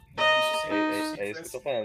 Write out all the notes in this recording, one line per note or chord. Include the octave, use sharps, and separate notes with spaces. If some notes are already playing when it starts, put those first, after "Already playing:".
D#5 A#5
D#4